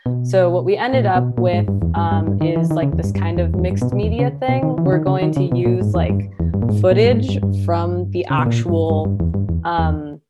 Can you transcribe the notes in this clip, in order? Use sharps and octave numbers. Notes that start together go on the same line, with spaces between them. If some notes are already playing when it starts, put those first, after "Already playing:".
B2
A#2
B2
A#2
G#2
G2
E2
G2
G2
G2
D#3
E3
D#3
C#3
E2
G2
G2
E2
G2
E2
G2
B2
B2
E2
C#3
B2
D#3
E3
C#3
D#3
C#3
D#3
C#3
B2
A#2
G#2
E2
G2
E2
G2
A#2
G#2
A#2
G2
G#2
G2
G2
C#3
B2
A#2
G2
G2
G2
E2
G2
E2
E2